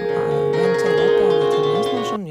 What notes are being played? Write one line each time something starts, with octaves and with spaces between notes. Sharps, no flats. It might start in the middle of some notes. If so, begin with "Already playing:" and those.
Already playing: F3 G#4 A#4
C#3
F3
C#3 A#4
G#4
C4 A#4
G#4
C#3 F4
D#4
C#3
F4
C4 F#4
F4
A#2 F4
F4
A#2 F4
F#4